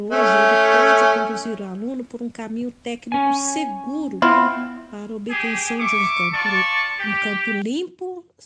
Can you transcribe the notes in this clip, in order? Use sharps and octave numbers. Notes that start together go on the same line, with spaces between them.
A3 C#4
C#4 G#5
B3 C4 E4 F4
G4 G#4
E5 C#6 D6
F4 D5 A5 C#6
G4